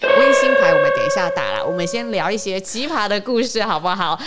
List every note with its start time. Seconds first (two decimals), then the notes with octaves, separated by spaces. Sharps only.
0.04 C5 C#5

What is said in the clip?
温馨牌我们等一下打了，我们先聊一些奇葩的故事好不好？